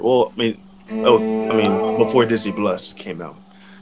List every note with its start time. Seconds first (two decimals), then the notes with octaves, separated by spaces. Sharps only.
0.89 A2 A3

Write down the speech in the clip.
Well, I mean, oh, I mean, before Disney Plus came out.